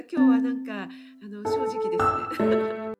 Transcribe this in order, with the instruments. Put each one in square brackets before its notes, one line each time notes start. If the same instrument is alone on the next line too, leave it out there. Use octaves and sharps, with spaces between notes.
[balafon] C4
[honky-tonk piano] A4
E6
A3